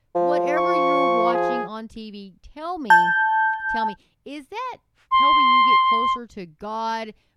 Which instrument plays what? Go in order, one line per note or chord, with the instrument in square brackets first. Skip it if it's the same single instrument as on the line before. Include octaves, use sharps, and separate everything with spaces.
[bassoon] F3
[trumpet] C#6
G#4
[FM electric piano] A5 G6
[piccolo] C6